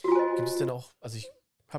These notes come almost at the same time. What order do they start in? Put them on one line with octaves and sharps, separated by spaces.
F#4 F4 G#5 C5 D#5